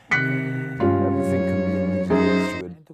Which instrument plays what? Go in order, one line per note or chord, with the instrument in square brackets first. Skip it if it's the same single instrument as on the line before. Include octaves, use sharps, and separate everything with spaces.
[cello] C3 D#3 [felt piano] F#6 B6 C#7
[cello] G2 G#3 [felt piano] G3 C#4 F4
[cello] F#2 C#5
[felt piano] F#2 G#4 [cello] D#4 C5